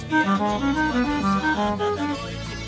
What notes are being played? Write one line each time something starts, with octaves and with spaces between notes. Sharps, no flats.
D#4
G3
G#3
C#4
D#4
B3
D4
G3
D#4
G#3
G#4
D4